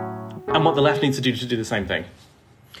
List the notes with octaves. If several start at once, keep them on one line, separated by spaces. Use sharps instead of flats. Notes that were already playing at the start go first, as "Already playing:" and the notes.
Already playing: A2 F#3 C#4 F#4
B2 A3 D#4 G#4
G#4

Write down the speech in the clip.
and what the left needs to do to do the same thing.